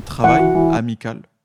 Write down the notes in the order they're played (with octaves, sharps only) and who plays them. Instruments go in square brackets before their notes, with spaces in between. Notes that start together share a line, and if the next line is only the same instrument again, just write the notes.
[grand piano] E3 [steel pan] F#5
[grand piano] F#4
E3